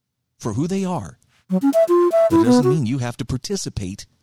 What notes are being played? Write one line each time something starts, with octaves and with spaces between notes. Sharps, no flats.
F#3
C#4
E5
F4
E5
E4
B3
F#4